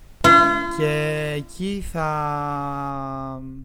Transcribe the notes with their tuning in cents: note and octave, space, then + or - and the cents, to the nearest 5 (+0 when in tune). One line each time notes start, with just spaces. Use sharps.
F4 -40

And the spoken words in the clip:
Και εκεί θα